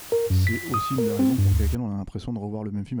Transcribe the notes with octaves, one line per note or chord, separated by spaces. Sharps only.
A#4
F#2
B6
D#6
A#4
C4
G2
D2